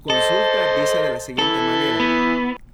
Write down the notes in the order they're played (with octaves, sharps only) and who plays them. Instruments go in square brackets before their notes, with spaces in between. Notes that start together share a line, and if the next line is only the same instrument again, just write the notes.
[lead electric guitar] A4 [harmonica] C5 D#5
[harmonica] E3 [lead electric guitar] A4
[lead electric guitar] B3